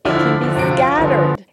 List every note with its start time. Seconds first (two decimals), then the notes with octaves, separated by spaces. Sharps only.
0.05 D3 F3 E4 D6 F6
0.41 D3 F3
0.56 F2 C3 C4 F#4 D7
0.71 F4
0.97 G1 D3 F3 B3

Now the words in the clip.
It can be scattered.